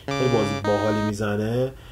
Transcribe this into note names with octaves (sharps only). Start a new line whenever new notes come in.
C#3 D6
D#4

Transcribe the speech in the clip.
خیلی بازی باحالی می‌زنه.